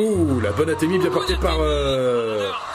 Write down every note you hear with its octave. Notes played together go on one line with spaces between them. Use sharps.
F#2
A#5
F#4
C2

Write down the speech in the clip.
Ouh, la bonne atémie bien portée par euh,